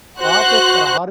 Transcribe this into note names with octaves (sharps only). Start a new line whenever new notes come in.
F#4 C5 F#6